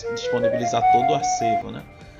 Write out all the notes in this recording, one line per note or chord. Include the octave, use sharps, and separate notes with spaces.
A#4
B4
C#5
D#5
F5
F5
F#5
F5
F#5
F5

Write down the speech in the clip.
Disponibilizar todo o acervo, né?